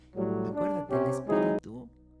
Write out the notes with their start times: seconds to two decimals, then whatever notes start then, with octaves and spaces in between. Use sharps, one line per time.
0.16 A2 F#3 G3
0.53 D4
0.90 C3 C#4 G4
1.27 F#3 G#3 C4 D#4 E4 G#4